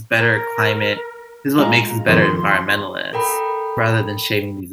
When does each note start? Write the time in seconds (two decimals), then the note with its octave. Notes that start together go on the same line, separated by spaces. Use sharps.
0.16 A#4
1.58 G#3 F4 A#5
2.09 F2 D#3 C6
3.13 A4 A#4 G5 B5